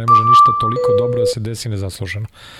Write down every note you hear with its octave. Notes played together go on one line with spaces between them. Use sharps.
D6
B4